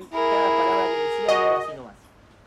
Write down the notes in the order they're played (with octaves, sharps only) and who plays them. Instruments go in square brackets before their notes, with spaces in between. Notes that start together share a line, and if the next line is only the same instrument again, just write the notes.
[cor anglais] E4 [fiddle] G#4 A#4
[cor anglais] F#4 [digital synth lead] D#5